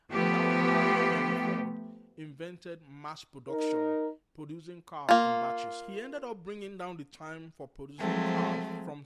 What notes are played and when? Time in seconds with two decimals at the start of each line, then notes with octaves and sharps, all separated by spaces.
0.11 F3 A3 B3 G4
3.48 D#4 A#4
5.09 A#3 F4
7.99 F3 F#3 G#3 A3 C4